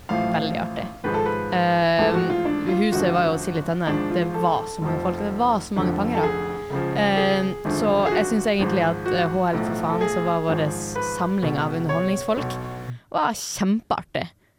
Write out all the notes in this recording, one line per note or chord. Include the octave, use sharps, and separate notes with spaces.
A1 A2 F3 F5
G#1 G#2 F3 B4
A4
B4
A1 G#2 F3 A4
F#4
F4
D4
F4
G#1 F#2 D3 F3 F#4
G#1 G#2 F3 D4
F4
A4
F1 F2 F3
F1 F2 D3 F3
A4
G#4
C#2 C#3 F3
G#4
G#1 F#2 D3 F3
G#4
F#4
G#1 G#2 F3
F#4
B1 A2 F3
A4
G#4
G#1 G#2 F3
B4
C#2 B2
C#5
B1 B2